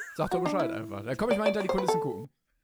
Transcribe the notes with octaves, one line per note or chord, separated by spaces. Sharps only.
F#4
D4
E4
D5
D5
D5
C5
B4
A4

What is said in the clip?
sag doch Bescheid einfach. Da komme ich mal hinter die Kulissen gucken.